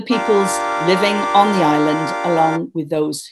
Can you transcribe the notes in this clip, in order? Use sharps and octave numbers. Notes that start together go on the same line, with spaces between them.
D4 F4 G4 A#4 F5 D6